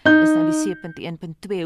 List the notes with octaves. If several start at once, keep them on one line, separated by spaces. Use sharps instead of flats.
D#4 G6